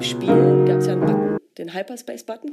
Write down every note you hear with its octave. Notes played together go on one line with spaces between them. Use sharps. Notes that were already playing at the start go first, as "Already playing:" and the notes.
Already playing: C#2 B2
C#3 F#3 A#3 D#4 F#4
D#2 D#3 G#3